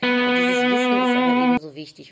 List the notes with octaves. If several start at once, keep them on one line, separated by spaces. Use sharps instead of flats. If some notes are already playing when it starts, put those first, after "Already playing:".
B3